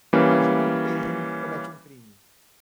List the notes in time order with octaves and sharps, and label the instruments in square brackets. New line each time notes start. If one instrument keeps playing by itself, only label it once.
[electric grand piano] E3 G3 A#3 C#4